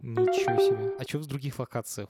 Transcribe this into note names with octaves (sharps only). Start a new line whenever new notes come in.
F#4
F5
G4
G5
G4